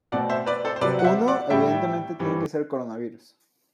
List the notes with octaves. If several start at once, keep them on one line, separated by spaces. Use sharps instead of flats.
B2 A3 C4 D5 F#5
C5 E5
B4 D5
A4 C5
C5
C3 F#3 C4 B4 D5
F#5
C5 E5
D5 F#5
A2 G3 C4 E5 G5
G2 E3 G3 C4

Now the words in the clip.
Uno, evidentemente, tiene que ser coronavirus.